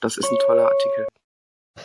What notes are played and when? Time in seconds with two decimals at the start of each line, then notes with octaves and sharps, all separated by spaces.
0.23 C#5